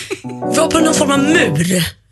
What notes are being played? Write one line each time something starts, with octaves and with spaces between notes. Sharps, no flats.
B2
F#3 B3 D4 F#4
B2
F#3 B3 D4 F#4
G2
D3 G3 B3
G2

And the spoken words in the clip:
Vi var på någon form av mur